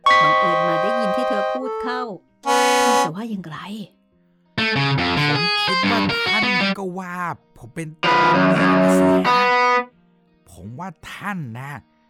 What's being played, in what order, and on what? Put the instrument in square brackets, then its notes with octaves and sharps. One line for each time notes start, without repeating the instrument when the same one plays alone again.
[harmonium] C5 D#5 G5 [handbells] C#6 B6
[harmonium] A4
[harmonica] B3 C#4
[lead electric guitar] A3
C#3
F2
D3
G#4
C5
G2
A#4
F#4
B3
G3
[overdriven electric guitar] F3 B4
F#2
C#2 F#2
B3